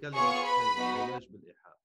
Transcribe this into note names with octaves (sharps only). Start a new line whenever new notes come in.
B3 F4 G#4 C#5 C#6
B4 B5
B3 D#4 F#4